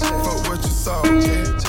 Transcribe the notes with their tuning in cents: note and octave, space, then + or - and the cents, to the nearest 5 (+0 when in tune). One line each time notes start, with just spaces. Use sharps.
D#4 +5
D#4 +45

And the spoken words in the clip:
Fuck what you saw, okay?